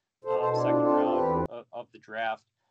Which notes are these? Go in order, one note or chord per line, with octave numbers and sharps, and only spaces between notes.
B2 A4 C5
A4 C5
D4 E4
F4
C4 F4 A4
E2 G4 B4